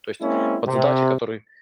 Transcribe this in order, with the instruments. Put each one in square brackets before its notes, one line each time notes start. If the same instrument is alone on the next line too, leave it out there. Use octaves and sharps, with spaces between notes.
[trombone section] G#3 A#3 C4 C#4 E4
C3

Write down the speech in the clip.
То есть под задачи, которые,